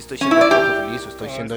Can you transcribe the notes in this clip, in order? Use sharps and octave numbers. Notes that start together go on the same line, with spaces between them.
C#4
E4
D5
G4